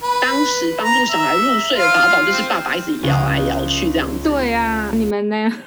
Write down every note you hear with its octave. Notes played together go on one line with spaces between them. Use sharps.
B4
A#5
E5
F4 F5
C4
C#2 D#6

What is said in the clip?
当时帮助小孩入睡的法宝就是爸爸一直摇来摇去这样子。对啊，你们呢？